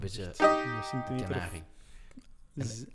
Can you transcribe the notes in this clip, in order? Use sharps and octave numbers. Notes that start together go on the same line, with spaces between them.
D#4 G4 D#5